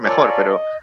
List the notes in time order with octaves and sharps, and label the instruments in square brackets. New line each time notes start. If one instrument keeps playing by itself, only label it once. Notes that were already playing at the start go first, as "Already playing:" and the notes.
[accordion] C#4 F4 A4 A#4 C#5 D5
D#5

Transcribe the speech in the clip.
mejor, pero